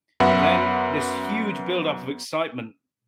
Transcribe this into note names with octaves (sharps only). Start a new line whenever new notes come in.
F#2 B3 E5 F#5 B5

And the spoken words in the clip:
Then this huge build-up of excitement